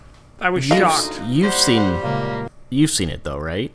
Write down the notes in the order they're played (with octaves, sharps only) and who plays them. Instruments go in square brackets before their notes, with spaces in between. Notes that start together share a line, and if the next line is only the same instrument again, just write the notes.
[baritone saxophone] D2 [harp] A#3 E4 [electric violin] D#4 [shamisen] D#5 F5
[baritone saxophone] G3 [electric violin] C5 F#5
[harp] A#2 C#3 G#3 [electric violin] A#3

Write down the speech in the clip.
I was You've, shocked. you've seen, you've seen it though, right?